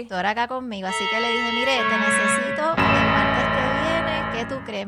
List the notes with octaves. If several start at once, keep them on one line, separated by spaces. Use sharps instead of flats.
A4 E5 A#5
G3 A3 C#5
A1 F#2 B5 E7